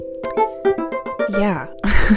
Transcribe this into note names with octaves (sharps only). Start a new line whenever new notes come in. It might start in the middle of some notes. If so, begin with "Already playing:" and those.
C5
A4
G4
E4
C5
C5
A#4 D5
A#4 D5